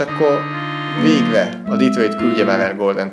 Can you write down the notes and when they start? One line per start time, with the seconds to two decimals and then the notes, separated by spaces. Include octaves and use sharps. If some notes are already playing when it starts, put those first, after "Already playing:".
0.08 D3 D#4 D#5
0.52 F4
0.95 F#3 A#3 B4
1.66 G#3 C4 A4 E5
2.19 A#2 E4 F4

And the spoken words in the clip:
akkor végre a Detroit küldje már el Golden